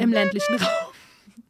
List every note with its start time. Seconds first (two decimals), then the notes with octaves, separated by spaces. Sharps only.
0.13 C#5
0.38 D5
0.62 E5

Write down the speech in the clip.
im ländlichen Raum